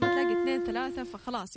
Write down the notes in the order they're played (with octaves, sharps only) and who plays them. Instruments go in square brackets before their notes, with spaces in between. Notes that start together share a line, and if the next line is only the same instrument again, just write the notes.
[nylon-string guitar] F4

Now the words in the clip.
ما تلاقي اثنين ثلاثة فخلاص